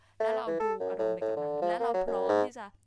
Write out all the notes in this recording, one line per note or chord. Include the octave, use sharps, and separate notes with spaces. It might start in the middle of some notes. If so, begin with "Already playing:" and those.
A3
E3
A4
F#2
A2
A2
D3
F3
A#3
F#3
F#2
G#2